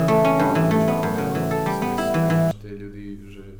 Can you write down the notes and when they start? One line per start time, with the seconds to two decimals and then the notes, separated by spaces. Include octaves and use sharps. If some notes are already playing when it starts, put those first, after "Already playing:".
Already playing: C#3 E3
0.08 A3
0.25 C#4
0.39 G2
0.55 E3
0.71 A3
0.88 B3
1.03 F#2
1.18 C#3
1.35 E3
1.51 A4
1.66 G3
1.82 B3
1.98 E4
2.14 E3
2.30 E3